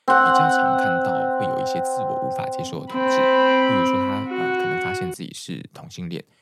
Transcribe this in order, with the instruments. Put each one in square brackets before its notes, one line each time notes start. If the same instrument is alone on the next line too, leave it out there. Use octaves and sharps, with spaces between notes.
[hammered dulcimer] C4 F#5
[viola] C4 B5
F#4